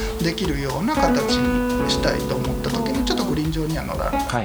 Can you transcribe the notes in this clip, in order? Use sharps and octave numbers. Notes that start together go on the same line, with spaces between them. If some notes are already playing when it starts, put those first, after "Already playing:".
Already playing: A3
C#4
B3
A3
B3
C#2 C#3 F#3 A3
C#4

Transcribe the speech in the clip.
できるような形にしたいと思った時にちょっとグリーン上には乗らない、はい。